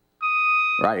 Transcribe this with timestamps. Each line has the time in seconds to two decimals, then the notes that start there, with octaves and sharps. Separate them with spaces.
0.23 D#6